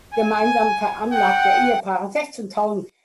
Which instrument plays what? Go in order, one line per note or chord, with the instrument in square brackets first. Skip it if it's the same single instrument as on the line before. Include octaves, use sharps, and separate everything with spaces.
[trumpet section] G#5
[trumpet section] G#4 F#5 [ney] G5